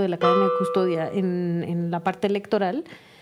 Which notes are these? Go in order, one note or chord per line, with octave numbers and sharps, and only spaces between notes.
B4 C6 D6 E6